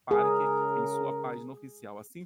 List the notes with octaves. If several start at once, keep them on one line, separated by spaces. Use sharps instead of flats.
C#3 G#4 A#4